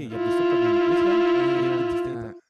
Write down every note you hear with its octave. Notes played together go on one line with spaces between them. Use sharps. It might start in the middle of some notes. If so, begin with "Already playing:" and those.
E4 F4